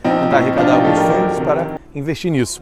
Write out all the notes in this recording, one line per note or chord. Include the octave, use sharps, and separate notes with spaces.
A#1 C4 D#4
A2 F3
A#1 D4 F4
D#4 G4
A2 F3 F4 A4
G4 A#4
D2 G4 A#4
C3 D#3